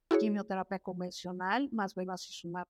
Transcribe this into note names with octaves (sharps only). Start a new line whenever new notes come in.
E4 F#4 G#4 C#5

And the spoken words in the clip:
quimioterapia convencional, más bevacizumab